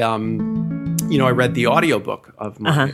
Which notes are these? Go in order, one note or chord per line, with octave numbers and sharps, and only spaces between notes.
E3
A3
E3
C#4
E3
A3
E3
C#4
E3
A3